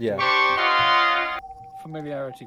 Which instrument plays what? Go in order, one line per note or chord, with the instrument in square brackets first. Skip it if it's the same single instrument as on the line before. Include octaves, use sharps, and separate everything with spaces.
[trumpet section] D4 G4 C5 C#6
C#4 F4 D#5 F5 F#5 C6